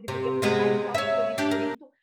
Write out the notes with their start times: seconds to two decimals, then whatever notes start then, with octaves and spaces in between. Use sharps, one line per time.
0.08 C3
0.42 C3 G#3 B3
0.94 C#5 E5
1.38 D4 G4
1.51 A#4